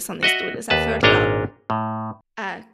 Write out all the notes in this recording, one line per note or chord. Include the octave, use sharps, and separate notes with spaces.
F#4 D#5 E5 F#5
D#2 B4 A5
G#1 A#2 D4 C#5 D#5 A#5
A2